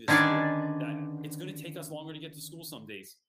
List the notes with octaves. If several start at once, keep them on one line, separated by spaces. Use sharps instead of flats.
D3 D#3 C#4 G#4 B4 D5